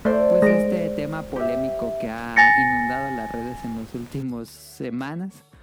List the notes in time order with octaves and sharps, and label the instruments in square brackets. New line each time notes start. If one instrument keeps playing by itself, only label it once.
[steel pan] A3 [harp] C5 D5
[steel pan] G#3 [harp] A#6 D7
[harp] G4 E5
[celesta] G#5 A6 A#6 C#7